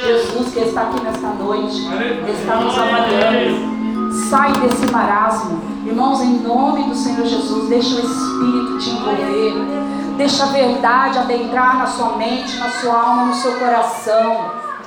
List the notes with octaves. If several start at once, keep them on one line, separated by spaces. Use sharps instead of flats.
F#4 C6
C4
F#4 C#6
C#6
F#4
C#6
C4 C6
G#3
C4
G#3
D#4
F#4
F#4
A3
A3 A5
C4
D#4 C6
A3
F#4 D#6
G#3
C#4
G#3
G#3 C6
G#3
G#3
C#4
E4
A3
A3
C#4
C4 A5
C4
D#4
C4
C4 C6
D#4 E6
D#6
F#4 C#6
F#4
G#3
C#4
G#3 D#6
C#4
G#3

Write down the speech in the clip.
Jesus que está aqui nesta noite, Aleluia. está nos avaliando. Sai desse marasmo. Irmãos, em nome do Senhor Jesus, deixa o Espírito te envolver. Deixa a verdade adentrar na sua mente, na sua alma, no seu coração.